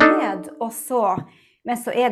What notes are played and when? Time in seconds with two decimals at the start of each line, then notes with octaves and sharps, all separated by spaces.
0.01 D4 D#4 A4